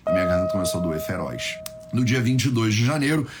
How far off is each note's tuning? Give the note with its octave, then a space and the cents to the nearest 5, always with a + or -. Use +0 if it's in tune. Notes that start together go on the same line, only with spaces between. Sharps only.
D#5 +25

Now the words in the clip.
A minha garganta começou a doer feroz. No dia 22 de janeiro,